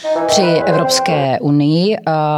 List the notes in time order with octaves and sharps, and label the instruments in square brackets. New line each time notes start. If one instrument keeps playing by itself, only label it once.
[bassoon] D#4
E3
D#3
B4
E2
C5
C4
D2